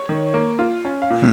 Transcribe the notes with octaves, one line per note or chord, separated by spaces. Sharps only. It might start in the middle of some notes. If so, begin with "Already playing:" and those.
Already playing: C#5
D#3
A#3
F4
C#4
F5
A#2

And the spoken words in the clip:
예.